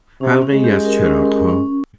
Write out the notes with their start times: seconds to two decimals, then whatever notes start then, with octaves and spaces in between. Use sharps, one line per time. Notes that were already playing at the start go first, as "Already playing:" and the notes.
0.21 C3 C#4
0.42 C#4
0.53 G#3
0.64 G4
0.85 A#4
1.06 C#4
1.27 A#4
1.49 C#4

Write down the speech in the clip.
حلقه ای از چراغ ها،